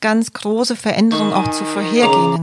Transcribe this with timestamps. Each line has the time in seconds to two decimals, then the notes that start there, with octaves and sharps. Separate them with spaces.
1.12 D#3 C#6
1.36 G#5
2.02 C#3 A#5 D6 F7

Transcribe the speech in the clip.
ganz große Veränderung auch zur vorhergehenden